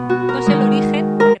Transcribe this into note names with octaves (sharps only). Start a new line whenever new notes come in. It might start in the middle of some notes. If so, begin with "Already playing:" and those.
Already playing: B2 B3
F#4
A#4
D#3 G#3
A#4